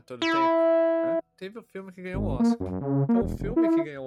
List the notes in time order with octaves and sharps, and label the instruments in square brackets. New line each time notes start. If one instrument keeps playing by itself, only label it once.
[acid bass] E4
[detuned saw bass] G#1
A#3
F#2
C#3
A#3
E1
F1
E4